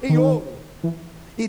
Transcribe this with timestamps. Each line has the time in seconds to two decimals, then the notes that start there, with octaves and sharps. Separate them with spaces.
0.09 D#3
0.84 E3